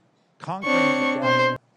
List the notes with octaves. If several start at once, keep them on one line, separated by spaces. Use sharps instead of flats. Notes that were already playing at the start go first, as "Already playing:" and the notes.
C4 D4 C#5 C#6
B2 C5